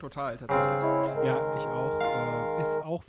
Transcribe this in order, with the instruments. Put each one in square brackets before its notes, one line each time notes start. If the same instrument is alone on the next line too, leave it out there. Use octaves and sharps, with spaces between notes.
[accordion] G2 [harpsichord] C#3 C4 F4
[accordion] G#3 E4 C#5
D#3 G#3 A#4
[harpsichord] F4 F5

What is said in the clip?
total tatsächlich. Ja, ich auch. Äh, ist auch